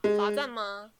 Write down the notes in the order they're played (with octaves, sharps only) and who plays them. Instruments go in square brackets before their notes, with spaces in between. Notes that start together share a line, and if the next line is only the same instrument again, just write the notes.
[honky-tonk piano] G#3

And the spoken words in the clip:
罚站吗？